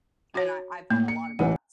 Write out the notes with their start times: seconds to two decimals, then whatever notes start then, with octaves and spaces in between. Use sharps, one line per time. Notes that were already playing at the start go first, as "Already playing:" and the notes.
0.35 F#4 C#5
0.90 A2 A#3
1.08 C#7
1.39 A1 E3 F#5